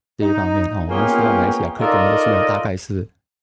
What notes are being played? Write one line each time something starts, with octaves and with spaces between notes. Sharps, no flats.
D#4
A#3 B3 C#4 F4 G4 G#4
D#4 F4 A4 A#4 D5 D#5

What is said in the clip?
这一方面啊，我们知道马来西亚科工的数量大概是